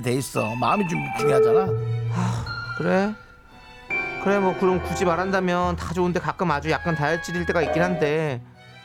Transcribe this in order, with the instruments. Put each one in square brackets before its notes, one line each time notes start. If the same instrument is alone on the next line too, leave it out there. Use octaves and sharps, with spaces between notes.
[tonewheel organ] A5
A5
G5
A4
A#2
F6
[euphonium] C3 [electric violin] F4 F#4 [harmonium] G5 [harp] D7
[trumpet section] C#5 G#5
[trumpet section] G4 [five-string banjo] D#5 F#5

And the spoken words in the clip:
돼 있어 마음이 좀 중요하잖아 그래? 그래 뭐 그럼 굳이 말한다면 다 좋은데 가끔 아주 약간 다혈질일 때가 있긴 한데